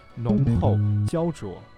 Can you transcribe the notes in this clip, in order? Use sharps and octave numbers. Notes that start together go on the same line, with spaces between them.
G#3
C#3
A#2
F2
G#2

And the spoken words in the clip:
浓厚焦灼。